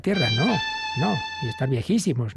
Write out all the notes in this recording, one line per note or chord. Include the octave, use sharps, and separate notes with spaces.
G5
A5